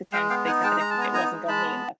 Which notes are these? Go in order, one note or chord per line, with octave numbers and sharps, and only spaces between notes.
G#3 F5 G5
B3 F5 G5
D#4 F#5 G#5
G#3 G5 A5
G#3 A#5
A5
B3 G#5 A#5
D#4 G#5 A#5
G#3
G#3 A5 B5
B3